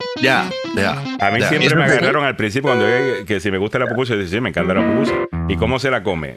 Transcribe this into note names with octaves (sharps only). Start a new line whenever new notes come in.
B4
D#4
F#3
C5
E4
A3
C#3
C4
F5
C#3
F#3
F#4 B4
F#3 G4
A3 A#3 D#4 E4 D#5
F4 G4 B4 C5 D5
E2